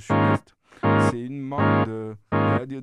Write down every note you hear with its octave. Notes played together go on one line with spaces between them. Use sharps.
G#2 D#3 A#3 C#4 F4
G#2 D#3 A#3 C#4 F4
G#2 D#3 A#3 C#4 F4
G#2 D#3 A#3 C#4 F4